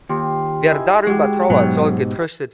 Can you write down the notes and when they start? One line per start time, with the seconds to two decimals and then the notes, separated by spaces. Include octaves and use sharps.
0.09 D#2 F4 G4
0.71 D#4 E4 G#5
1.07 G#3 F#4 G4
1.50 G#2 B2 F#3